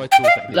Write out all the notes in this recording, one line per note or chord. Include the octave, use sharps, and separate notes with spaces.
G5
D#5
F5